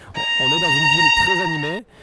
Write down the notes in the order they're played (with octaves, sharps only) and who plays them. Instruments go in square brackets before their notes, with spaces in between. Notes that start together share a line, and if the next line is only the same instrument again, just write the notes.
[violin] A#5